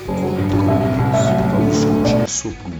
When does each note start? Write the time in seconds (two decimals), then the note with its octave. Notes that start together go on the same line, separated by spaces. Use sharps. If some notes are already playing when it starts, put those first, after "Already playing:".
Already playing: F#4
0.08 F#1
0.23 F#3
0.38 G2
0.53 G2
0.68 C2 E5
0.83 C3
0.99 C2
1.14 A1 E5
1.28 F#3
1.44 A1
1.59 D3
1.74 D2
1.90 D2
2.04 B2 D5